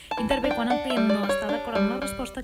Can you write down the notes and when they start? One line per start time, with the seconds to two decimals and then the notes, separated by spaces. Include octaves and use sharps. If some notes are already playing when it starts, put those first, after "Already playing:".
0.11 A5
0.17 E3
0.31 A5
0.44 D4
0.51 G5
0.70 D4 F#5
0.90 E5
0.97 G3
1.09 D5
1.23 G3
1.29 C#5
1.49 D4
1.75 G3
2.02 G3